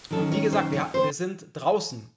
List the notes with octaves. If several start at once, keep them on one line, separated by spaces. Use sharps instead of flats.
D#3 F#3 C#4 A4
C#5
C5
C#5
E3 C4 C5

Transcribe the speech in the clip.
Und wie gesagt, wir, wir sind draußen.